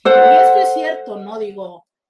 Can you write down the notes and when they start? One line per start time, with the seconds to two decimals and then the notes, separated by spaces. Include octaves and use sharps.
0.05 A4 C5 F#5